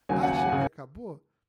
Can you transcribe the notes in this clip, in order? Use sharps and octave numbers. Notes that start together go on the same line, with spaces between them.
D#2 C#3 F#3 G#5
F#5
G#5
C#3